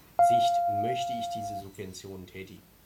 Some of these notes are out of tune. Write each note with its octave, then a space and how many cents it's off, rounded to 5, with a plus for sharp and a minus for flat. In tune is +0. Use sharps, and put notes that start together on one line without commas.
F5 -10